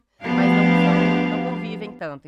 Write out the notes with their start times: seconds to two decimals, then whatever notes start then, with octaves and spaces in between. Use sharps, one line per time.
0.23 D2 F3 B3 D4 G4 F5